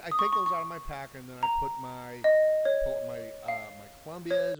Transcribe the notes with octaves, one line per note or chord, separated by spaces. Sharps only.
D#6
C#6
C#6
C#6
A#5
D#5
C#5
F5
C#5